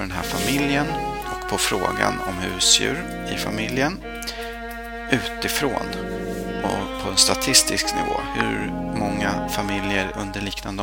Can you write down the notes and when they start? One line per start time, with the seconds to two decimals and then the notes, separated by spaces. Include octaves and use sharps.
0.20 C#2 C3 F3 G#3 A#3
0.55 A#3
0.89 G#4
1.24 F#4
2.29 F4
2.63 A#3
2.98 A#2 F3 C4 D#4
4.02 A#3
4.36 A#3
5.76 A#1 G#2 F#3
6.45 A#3
6.80 C4
7.14 C4
7.49 D#4
7.84 G#4
8.18 C#4
8.52 F2 C3 F3 G#3 A#3 D#4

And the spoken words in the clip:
den här familjen och på frågan om husdjur i familjen utifrån och på en statistisk nivå. Hur många familjer under liknande